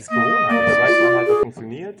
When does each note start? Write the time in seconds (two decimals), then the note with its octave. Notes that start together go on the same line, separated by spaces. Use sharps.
0.10 A#3 D#5
0.49 A#3 D5
0.88 F4
1.01 F4
1.27 G#4